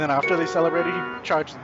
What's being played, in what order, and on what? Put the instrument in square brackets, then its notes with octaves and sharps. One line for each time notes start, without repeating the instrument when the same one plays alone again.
[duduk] F#4 [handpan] G4 A#4 C5 [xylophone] C#7
[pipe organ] B3 F6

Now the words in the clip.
then after they celebrated, he charged